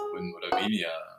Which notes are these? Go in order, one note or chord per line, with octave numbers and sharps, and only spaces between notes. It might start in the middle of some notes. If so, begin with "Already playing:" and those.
Already playing: G#4
F#4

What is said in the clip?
gründen oder weniger